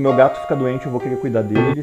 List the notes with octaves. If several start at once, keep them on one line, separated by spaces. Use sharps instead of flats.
D#5 F5 C#6
G4
C#2 B2 C4 F#4 A4